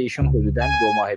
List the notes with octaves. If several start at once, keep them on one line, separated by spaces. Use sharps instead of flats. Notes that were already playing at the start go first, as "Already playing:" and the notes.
C#2
G#5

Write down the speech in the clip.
ایشون حدودا دو ماه